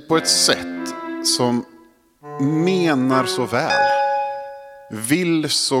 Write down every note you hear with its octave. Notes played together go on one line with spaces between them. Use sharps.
C4 F4
E4
D3
F#3
C#5 G#5 F#6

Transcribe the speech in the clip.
på ett sätt som menar så väl, vill så